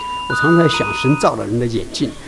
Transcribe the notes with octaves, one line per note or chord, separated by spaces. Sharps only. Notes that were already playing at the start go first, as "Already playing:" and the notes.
Already playing: B5 F7
D#6 F#6
A#5 D#7